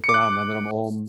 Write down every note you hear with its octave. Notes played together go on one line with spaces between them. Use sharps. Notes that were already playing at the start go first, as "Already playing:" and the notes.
C#7
D6
F#6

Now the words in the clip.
kunna använda dem om